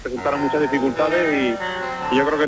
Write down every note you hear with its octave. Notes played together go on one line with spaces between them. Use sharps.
F#2
C3
C3
A#2
E3
D#4
G3
F#3
C4
D3
A2